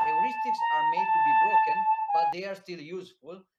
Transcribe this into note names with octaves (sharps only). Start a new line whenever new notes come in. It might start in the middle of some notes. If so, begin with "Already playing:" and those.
Already playing: A5
A#5
A5
G#5